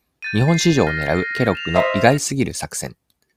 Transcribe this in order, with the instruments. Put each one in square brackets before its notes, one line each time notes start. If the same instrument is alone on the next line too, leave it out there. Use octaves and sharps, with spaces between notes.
[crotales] G6 A6 D#7
C7
F6 A#6
E7 F7
[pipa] C5 D#5 E5